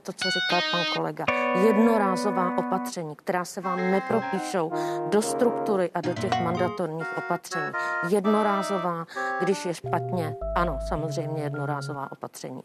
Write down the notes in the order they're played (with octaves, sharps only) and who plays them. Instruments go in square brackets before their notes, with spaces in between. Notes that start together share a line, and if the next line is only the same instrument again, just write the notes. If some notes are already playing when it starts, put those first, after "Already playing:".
[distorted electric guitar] F#5
D#4
[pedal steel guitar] B3 C#5 D5
[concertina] C4 C5 [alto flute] C#6
[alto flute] A4 [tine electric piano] G#6 A#6 C7
[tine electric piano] B2 G3 G#4 [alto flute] D5
[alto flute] C#4 [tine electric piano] G5 A#5 G#6
[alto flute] D#4 [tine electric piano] F#5
[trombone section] D#3 F4
D#2 C#3 F4 A#4
[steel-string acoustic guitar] B2 D#4 F5
[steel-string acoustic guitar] F#2 A#2 [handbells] E5
[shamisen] F#4 [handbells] F5
[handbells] G#4 C6
[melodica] F#4 A#4 F5
F#4 C#5 E6
F4 A#4 D#5
D#4 D5 E5 D6
C4 G4 C#5
D4
[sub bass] B2 [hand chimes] G4 F5
[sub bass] A#2
[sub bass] G#1 [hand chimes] E5 E6
[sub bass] C#3
[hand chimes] F6